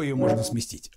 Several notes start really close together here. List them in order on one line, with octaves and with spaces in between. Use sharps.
G#2 F#3 D3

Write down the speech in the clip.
ее можно сместить?